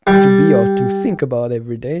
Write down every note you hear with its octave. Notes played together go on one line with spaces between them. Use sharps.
G3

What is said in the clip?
to be or to think about every day.